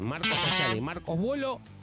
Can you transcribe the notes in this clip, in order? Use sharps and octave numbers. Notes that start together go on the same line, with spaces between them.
A3
D3
F3
E3
F#3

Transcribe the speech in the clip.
Marcos Ayala y Marcos Bolo